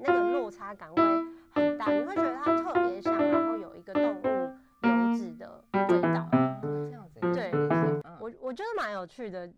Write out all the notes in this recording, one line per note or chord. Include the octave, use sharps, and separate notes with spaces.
F4
E4
D4
D4
E4
E4
F4
E4
D4
E4
D4
C4
A#3
G3
F3
E3
C3
D3
F3
D3
E3
D3